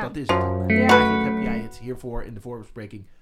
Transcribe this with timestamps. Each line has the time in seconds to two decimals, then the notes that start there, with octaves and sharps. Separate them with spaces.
0.29 F#2 F3
0.70 A3
0.89 F#4 B4